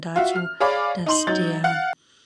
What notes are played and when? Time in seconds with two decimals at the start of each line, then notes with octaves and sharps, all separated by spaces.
0.16 F4 F#4 E5
0.36 F6
0.60 G#4 C#5 D5 F5 B5 D6
1.06 D#4 C6 F#7
1.27 F#3 D#4 G6 A6
1.64 F5 F#5 F#6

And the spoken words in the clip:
dazu, dass der,